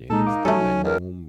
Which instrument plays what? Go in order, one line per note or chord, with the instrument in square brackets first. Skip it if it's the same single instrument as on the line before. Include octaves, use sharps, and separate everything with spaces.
[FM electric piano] A#2 G#3 [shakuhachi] D#4 [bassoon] A4
[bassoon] A#3 [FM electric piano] D6
[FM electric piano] G3 F#4 [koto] A3 A4 [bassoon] C#4
[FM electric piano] F#3 D#4
[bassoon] C#2 [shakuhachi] A#4